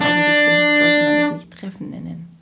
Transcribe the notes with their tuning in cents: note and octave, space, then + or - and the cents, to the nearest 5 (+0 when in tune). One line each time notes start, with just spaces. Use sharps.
D4 +10